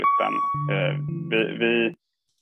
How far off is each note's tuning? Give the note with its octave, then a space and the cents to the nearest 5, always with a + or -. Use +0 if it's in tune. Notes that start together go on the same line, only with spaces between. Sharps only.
C#6 +25
D3 -10
E3 +35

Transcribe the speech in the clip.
utan vi, vi